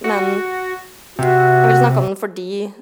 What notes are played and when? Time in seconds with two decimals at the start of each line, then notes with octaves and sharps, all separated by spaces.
0.04 F#4
1.19 C3 F#4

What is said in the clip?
Men jeg vil snakke om den fordi